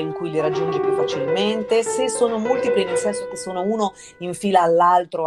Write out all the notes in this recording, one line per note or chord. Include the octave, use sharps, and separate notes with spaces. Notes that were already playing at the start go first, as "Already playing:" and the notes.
Already playing: G4
F#4
G4
F#4
G4
B4
C5
B4
A4
C5
B4
C5
B4
B4